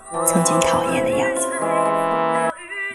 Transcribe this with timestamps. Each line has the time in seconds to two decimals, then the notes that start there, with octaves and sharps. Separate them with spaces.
0.13 E3 F3
0.38 C4
0.63 E4
0.88 C3
1.12 C#4
1.36 F4
1.61 E3 G#3
1.85 G#3
2.11 A#3
2.35 E4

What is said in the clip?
曾经讨厌的样子。